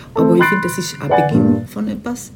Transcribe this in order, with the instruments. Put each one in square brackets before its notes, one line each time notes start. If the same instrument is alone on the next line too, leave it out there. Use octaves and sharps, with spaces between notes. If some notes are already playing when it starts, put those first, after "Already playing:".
[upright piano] A3 C4 A4
B5 C6 F#6 A6 C7 D7
B4 D5 F#5 G#5 A6
G2 A#2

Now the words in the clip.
aber ich finde, das ist ein Beginn von etwas.